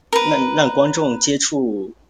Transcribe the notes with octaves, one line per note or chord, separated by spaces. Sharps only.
A#4 B4